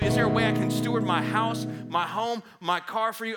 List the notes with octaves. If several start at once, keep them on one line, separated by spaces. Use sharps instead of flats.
B2 D#3 G#3 A3 B3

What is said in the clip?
Is there a way I can steward my house, my home, my car for you?